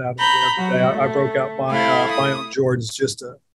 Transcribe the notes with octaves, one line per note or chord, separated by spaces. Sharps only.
A#5 B5 G6
F#3 F#4
A3
A3 E4 F5
D#6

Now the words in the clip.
at him the other day. I, I broke out my uh, my own Jordans just to